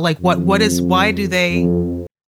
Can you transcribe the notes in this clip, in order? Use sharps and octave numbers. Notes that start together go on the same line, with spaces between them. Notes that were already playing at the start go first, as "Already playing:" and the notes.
F2
F2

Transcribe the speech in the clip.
Like, what, what is, why do they